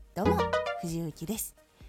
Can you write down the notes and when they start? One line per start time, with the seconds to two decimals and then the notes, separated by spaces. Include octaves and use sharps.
0.25 F2 F3 G#3 G#4 B4
0.39 A#4 D5
0.53 B4 D#5
0.66 D5 F5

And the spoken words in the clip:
どうも、藤幸です。